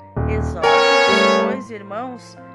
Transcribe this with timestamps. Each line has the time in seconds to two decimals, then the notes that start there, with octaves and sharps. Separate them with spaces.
0.17 D#1
0.63 B3 C#4 A#4 C#5 G5 G#5
1.08 G3 A3